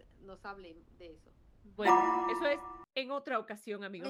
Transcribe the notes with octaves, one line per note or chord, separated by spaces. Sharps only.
E4 F4 F#5 A#5 B5 D6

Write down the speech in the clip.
nos hable de eso. Bueno, eso es en otra ocasión, amigos.